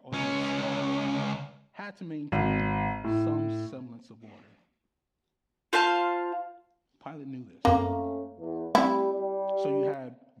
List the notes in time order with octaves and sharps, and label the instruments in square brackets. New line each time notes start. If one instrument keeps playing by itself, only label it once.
[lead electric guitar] C#2 C#4
[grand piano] G#1
A2
[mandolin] F4 C5 F5 A5
[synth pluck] F#2 C4 [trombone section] A3 C#4 [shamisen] A#3
[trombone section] E2
[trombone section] G3 [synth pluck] A3 C4 [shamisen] E4
[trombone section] G3